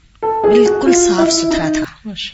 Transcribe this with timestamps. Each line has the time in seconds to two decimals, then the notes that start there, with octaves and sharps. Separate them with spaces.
0.22 A4
0.44 G#4
0.66 F#4
0.86 F4
1.18 E4
1.50 D#4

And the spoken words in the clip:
بالکل صاف ستھرا تھا۔